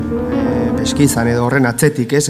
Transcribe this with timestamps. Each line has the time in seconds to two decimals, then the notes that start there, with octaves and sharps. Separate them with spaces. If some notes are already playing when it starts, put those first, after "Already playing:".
Already playing: F1 D#2 D3
0.11 A#3
0.16 B3
0.32 C#4
0.39 C4
0.45 F1 D#2 D3 B3
0.69 B3
0.74 C4